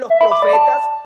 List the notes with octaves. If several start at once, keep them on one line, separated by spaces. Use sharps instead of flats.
E5
B5
D6
D5
A5